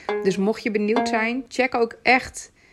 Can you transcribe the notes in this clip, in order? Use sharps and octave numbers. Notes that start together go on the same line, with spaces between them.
G#3
A#3